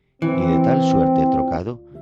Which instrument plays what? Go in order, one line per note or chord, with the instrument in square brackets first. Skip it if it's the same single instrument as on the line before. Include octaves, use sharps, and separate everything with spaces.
[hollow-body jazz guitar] E3 [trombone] C4